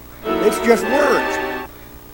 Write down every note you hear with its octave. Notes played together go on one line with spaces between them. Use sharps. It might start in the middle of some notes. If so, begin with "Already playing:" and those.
F#3 A#3 D#4 E4 A4 E5
C4 D#4 F#4 G4 C#5 A5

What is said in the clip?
it's just words.